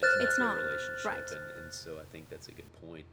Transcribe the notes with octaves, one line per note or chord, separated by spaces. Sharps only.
C5 F6 F#6 A6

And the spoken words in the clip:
It's not It's real not, relationship. right. And, and so I think that's a good point.